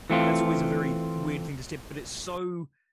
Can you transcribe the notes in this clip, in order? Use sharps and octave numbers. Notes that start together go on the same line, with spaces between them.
E3 A3 C4 F4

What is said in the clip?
that's always a very weird thing to stick, but it's so